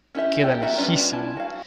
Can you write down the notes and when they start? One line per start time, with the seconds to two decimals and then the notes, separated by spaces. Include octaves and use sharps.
0.15 C#4 E4 G4 E5
0.43 A#3 G4 A4 D5 G5
0.62 F3 B3 F#4 E5 A#5
0.78 G3 B3 C#4 D4 F4
1.13 E4 G#5 A5
1.37 F#4 F5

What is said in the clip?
queda lejísimo,